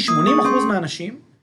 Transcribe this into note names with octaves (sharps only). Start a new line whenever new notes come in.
A#3 D#6
G#4 C#6
C#4 C6